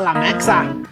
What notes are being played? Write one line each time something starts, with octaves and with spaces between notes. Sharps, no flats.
A#3 D#5 A#5 B5
F3
F#1 C#3 E4
B1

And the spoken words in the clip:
la mexa.